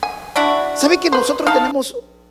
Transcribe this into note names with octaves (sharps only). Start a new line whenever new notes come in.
G#5
D4 E4 F#4
B4 C5
D#4 F5 A5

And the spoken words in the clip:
¿Sabe que nosotros tenemos